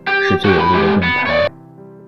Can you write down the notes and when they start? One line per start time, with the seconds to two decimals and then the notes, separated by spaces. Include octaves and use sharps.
0.08 G4
0.45 F#4 G4
0.58 A2 B5
0.74 G#3 G4
1.03 B3
1.26 C#5 D5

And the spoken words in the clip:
是最有力的盾牌，